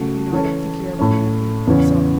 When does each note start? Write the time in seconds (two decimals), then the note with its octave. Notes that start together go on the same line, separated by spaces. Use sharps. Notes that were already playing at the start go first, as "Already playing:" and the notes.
Already playing: C#3 A3 F#4 A4
0.32 E3 C#4 A4
0.99 A2 A3 C#4
1.67 E2 C#3 E3 C#4